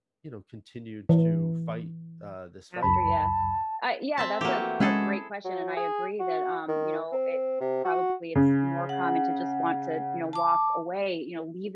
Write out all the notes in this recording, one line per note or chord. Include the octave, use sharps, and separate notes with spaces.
E3
C#2 F#2 A5 B5
C4 E5 A5
E3 A3 A#3 F#4 G4
G#3 C#4 E4 G#4 A4
F#3
G#4
F#4
D#3
C4
C3
F#4
C#3
F#5
A5 D6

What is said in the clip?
you know continue to fight uh, this fight? After yeah uh, yeah that's a, a great question and i agree that um you know it probably it's more common to just want to you know walk away you know leave